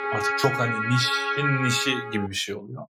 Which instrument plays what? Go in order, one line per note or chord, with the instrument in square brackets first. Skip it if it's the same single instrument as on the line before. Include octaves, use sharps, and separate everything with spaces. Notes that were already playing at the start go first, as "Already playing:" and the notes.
Already playing: [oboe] C#4 [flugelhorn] G#4
[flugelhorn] G#4